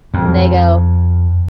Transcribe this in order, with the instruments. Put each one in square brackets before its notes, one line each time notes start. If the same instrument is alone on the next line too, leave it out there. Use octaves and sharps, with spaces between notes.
[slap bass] F2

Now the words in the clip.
and they go,